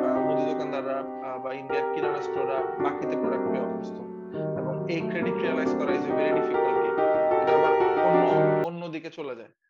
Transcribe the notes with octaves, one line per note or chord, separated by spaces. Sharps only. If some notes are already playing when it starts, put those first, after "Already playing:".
Already playing: C4 D4 D#4 F#4
D#4 G4
G4 A#4
F#4 A4
G4 A#4
F#4 A4
D4 F#4
C4 D#4
G3 A#3
F#3 A3
D#3 G3
D#3 G3
F#3
F#3 A3
G3 A#3
A3 C4
D4 F#4
D4 F#4
D#4 G4
F#4 A4
G4 A#4
G4 A#4
D#4 G4
D#4 G4
F#4 A4
G4 A#4
G4 A#4
F#4 A4
D#4 G4
D4 F#4
D#3 G3